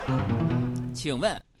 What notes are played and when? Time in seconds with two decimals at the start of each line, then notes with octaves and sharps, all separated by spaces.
0.08 C3
0.19 G2
0.29 A#2
0.40 E3
0.50 B2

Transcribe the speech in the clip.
请问。